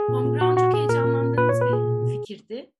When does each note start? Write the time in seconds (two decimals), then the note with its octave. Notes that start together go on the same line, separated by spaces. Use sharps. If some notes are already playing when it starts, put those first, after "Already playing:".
Already playing: G#4
0.08 A#2
0.25 A#2
0.41 A#2 F#4
0.57 A#2 F#4
0.73 A#2 G#4
0.88 A#2 A#4
1.05 A#2
1.21 A#2
1.38 A#2 B4
1.49 A#2 C#5
1.61 B4
1.69 A#2 G#4
1.85 B2
2.02 B2